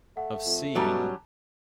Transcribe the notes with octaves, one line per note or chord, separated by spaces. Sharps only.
A3 F#5
F2
B2 F#3 G3 C#4 A5 A#5 F#6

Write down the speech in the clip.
of seeing